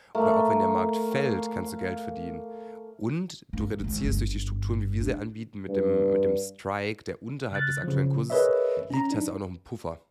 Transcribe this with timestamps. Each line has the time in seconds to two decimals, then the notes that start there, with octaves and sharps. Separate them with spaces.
0.15 A3 A#3
1.12 F5 G#5
1.63 F5
3.53 G2 A#3
3.80 D1 G#1
4.05 G1 G2
5.01 D4
5.69 G2
7.52 C#3 F6 F#6 A6
7.84 C#3 F3
8.30 G#4 A#4 B4 C#5 D#5 E5
8.90 C#4 A#5
9.11 F3 D4 D#4